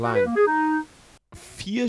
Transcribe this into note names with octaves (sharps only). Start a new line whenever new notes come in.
F#4
B4
A#3
G#4
D#4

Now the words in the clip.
Line. Vier